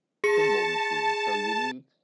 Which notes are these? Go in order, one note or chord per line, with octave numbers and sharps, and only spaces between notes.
G#4 A5 C#7